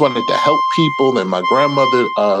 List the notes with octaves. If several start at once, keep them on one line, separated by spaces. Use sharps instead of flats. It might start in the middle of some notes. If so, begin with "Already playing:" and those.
C6
C6